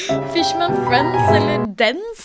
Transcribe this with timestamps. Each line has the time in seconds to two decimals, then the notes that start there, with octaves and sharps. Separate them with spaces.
0.09 C#3 G3 E5
0.39 G5
0.68 B2 G3
0.87 B5
0.98 A#5
1.14 G#5
1.28 B2 G#3 E5